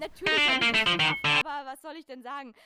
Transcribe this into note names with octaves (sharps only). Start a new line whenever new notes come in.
D#4
D4
C4
A#3
A3
F3
D#3
D3